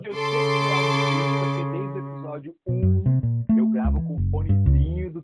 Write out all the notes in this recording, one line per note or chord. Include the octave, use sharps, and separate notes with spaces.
C#3 A4 C6 D6
B2
F#2
C3
A#2
A3
C#2
E3
F#1
G2
C#2
D#2